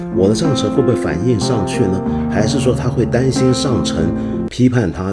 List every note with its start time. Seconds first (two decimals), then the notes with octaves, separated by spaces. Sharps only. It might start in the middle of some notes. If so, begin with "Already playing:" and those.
Already playing: F3 F4
0.12 A2
0.45 C4
0.76 F4
1.09 F3
1.41 C3
1.73 A#3
2.06 D#2
2.39 C#3
2.70 D#2
3.04 A3
3.36 C4
3.68 A2
4.00 A1
4.33 F3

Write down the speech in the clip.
我的上层会不会反映上去呢？还是说他会担心上层批判他？